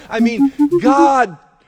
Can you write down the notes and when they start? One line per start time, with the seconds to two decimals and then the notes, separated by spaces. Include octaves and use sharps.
0.19 A#3
0.38 C#4
0.59 D4
0.71 F4
0.84 D4
0.97 E4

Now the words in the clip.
I mean, God